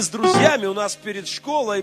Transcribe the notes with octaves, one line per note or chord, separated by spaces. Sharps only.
F#4
A#2 F3 G#3 C#4 G4